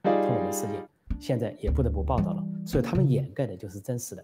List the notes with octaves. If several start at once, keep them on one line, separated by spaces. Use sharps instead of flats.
G3 D#4 F4 G#4 D5
D4
D1 D2
E3 G3
A#3 C#4
C#3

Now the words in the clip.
通过门事件。现在也不得不报道了，所以他们掩盖的就是真实的。